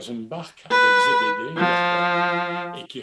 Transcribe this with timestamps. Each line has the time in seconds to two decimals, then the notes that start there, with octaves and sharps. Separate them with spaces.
0.70 B4
1.57 F3